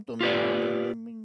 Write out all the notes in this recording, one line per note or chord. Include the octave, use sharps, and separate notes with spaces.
F4 G4 B4 D5